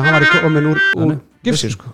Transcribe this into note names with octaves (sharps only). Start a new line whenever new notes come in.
D#4
F4
D#4
F4
G4